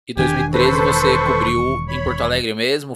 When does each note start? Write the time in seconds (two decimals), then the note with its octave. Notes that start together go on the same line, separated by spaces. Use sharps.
0.17 E1 D#3 D4 G4 G#5
0.54 A4 B4 C5 C#6
1.88 C#5 B5